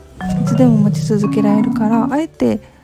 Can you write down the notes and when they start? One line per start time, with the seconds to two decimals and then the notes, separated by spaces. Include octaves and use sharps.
0.21 F#3
0.29 D#3
0.37 B2
0.47 C#3
0.56 D#3
1.24 C#4
1.39 C#4
1.49 B3
1.58 A#3
1.93 C#4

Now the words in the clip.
いつでも持ち続けられるからあえて